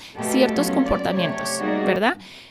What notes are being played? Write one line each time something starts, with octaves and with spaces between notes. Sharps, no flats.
B2 A3 A#3 G4 A4
F#3 B3 C#4 F4
D5
C3 A3 G4 C#5
G3 A#3 D#4 F#4 G#4 D5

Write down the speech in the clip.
ciertos comportamientos, ¿verdad?